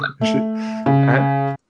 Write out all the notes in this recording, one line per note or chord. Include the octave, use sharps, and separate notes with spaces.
A3
C#3